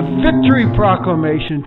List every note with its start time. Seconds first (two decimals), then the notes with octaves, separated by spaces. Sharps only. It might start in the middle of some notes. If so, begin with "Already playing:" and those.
Already playing: C#3
0.10 C3
0.28 C3
0.46 B2
0.64 A#2